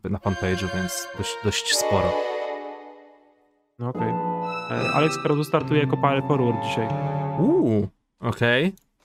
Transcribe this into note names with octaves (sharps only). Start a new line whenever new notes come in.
F4 C#5 G6
A#4
D4 F#4 G#4 A4 B4 D#5
A#1 G#4 B4 F5 A5
E6
C#3 E3 B3 G4 D#6 E6
F#2 C3 A5
C#3
D3